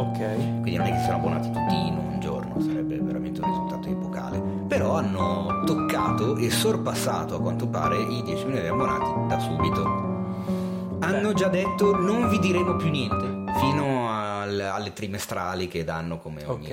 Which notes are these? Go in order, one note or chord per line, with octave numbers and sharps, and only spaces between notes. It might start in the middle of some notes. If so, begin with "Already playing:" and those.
Already playing: A#2 F#3 G5
A#2
A#2 G5
F#5
G5
A#2
A5
F#3 G5
F#3
D#3
F#3
F#3 A#5
F#3
G2
G2
G2 C6
D6
D#3
D#6
C6
A#2 D6
A#2
G3
A#2
G3 D6
G3
G3 C6
D6
C6
A#5
A#2
G5
G2 C6
D6
C6
F#3
F#3
G2
F#3 C6
C6
F#3 C6
D6
G2 D#6
C6
G2 D6
G2 D#6
A5
G2 A#5
C6